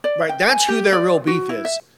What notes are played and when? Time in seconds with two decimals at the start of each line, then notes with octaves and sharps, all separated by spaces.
0.04 D5
0.29 G5
0.49 G#5
0.68 G4
0.93 D5
1.27 F#4
1.49 E4
1.65 E5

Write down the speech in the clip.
Right? That's who their real beef is.